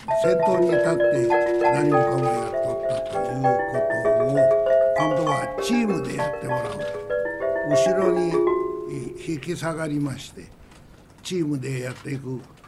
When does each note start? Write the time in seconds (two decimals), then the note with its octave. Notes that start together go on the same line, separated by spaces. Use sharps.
0.08 E5 A5
0.24 B4
0.39 E5 A5
0.54 F4
0.69 A#4 D5
0.84 F4
1.00 A#4 D5
1.15 F4
1.30 A#4 D5 F#5 A5
1.46 F4
1.61 A#4 D5 F#5 A5
1.76 F4
1.92 A4 D5 G5
2.07 F4
2.22 A4 D5 G5
2.37 G4
2.52 C5 E5
2.68 G4
2.83 C5 E5
2.98 D4
3.13 G4 B4 D5 G5
3.29 D4
3.44 G4 B4 D5 G5
3.59 E4
3.74 G#4 C#5 E5
3.90 E4
4.05 G#4 C#5 E5
4.20 G#4
4.35 C5 E5
4.51 G#4
4.66 C5 E5
4.81 C5
4.96 F5 G#5 C#6
5.11 C5
5.27 F5 G#5 C#6
5.42 D4
5.58 G4 A#4 C#5
5.73 D4
5.88 G4 A#4 C#5
6.03 A#4
6.18 D5 F5 A5 C#6
6.33 A#4
6.49 D5 F5 A5 C#6
6.64 G#4
6.79 B4 D5
6.94 G#4
7.10 B4 D5
7.25 E4
7.40 G4 C5 E5
7.56 E4
7.71 G4 C5 E5
7.86 D4
8.02 F4 G#4
8.17 D4
8.32 F4 G#4
8.47 F#4